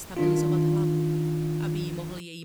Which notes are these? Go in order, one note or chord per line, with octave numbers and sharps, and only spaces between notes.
D#3 D4 F4